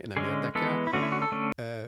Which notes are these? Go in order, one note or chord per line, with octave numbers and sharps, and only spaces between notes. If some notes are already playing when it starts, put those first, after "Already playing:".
D3 G#3 C#4 G#4
E3 G#3 B3 A4
E4
D3 A3 C#4 F#4
E4
F#4
A4
D3 A3 C#4